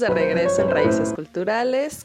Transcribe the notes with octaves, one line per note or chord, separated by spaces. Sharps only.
B1 B4
C5
F3 C5
C#5
B1 C#5
C5
B4
A2 C5